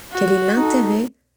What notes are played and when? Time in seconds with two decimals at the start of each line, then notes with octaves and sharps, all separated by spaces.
0.12 F#4
0.56 D#4 A4